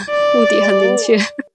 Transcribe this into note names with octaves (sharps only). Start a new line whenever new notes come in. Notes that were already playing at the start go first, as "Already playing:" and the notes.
D5